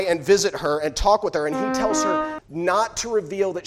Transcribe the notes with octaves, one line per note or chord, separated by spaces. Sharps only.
C4
D#4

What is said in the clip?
and visit her and talk with her, and he tells her not to reveal that